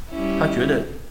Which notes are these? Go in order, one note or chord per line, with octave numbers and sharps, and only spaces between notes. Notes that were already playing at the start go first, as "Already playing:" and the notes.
G3 C#4 E4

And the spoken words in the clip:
他觉得